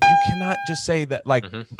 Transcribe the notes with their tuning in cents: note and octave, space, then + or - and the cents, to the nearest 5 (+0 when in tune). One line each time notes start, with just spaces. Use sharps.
G5 +35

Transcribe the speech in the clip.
You cannot just say that like Mhm.